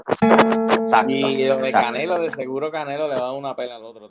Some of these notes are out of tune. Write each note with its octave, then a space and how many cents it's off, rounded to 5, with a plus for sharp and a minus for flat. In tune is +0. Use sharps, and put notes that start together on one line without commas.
A3 +35 G#5 +25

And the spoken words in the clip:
y lo de Canelo, de seguro Canelo le va a dar una pela al otro